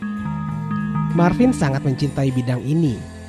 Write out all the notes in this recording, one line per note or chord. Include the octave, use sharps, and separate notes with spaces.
G#3
D#3
D#3
G#3
D#3
D4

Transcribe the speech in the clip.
Marvin sangat mencintai bidang ini